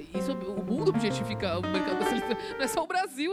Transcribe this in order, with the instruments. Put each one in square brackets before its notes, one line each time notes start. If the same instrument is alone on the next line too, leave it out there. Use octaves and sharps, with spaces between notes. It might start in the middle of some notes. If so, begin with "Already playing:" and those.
[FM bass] F#3 [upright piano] C4
[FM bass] F#3
F#3
[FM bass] D#3 [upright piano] A3
[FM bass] D3 [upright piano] A#3
[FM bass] C3 [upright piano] C4
[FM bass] A#2
A2
F#2
G2
[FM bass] F#2 [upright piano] D#4
[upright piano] D4
F#4
A4
G4
A4
A#4
A4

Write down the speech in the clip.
Isso, o mundo objetifica o mercado da seleção. Não é só o Brasil.